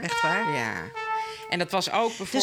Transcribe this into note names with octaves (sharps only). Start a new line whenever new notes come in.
A#4
A4